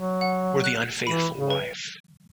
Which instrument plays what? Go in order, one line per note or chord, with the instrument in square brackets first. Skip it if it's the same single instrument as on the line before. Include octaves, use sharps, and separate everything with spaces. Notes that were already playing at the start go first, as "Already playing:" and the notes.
Already playing: [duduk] F#3
[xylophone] F#5
F#6
[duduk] E3 [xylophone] B5
[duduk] C#3
[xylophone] B4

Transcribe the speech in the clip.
We're the unfaithful wife